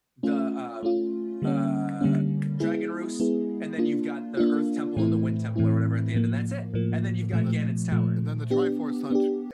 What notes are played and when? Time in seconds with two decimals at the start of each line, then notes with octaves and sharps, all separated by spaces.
0.23 A3 C#4 F4
0.83 A3 C#4 F4
1.42 D3 G3 A#3 C#4
2.01 D3 G3 A#3 C#4
2.60 G#3 B3 E4 G#4
3.20 G#3 B3 E4 G#4
3.78 A#3 D4 F4
4.37 A#3 D4 F4
4.96 A2 E3 A3 C4 E4
5.56 A2 E3 A3 C4 E4
6.14 A2 F3 A#3
6.74 A2 F3 A#3
7.33 A#2 F3 A3
7.92 A#2 F3 A3
8.50 B3 D4 G4
9.10 B3 D4 G4